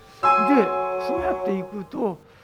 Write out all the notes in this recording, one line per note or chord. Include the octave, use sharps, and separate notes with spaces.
F#3 G#5 C6 E6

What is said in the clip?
でそうやっていくと